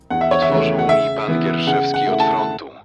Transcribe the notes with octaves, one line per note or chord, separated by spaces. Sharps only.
E2 F#5
E5
C#5
E5
C#3 E3 A3
F#5
C#3 E5
E3 B3 E4
C#3 F#5
F#5
A3
E4
A5